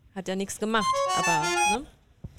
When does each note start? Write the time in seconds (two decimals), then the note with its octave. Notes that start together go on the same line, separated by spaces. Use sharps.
0.81 C6
0.93 C#5
1.07 F#4
1.23 A5
1.42 F4
1.56 G#5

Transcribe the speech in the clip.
Hat ja nichts gemacht, aber, ne?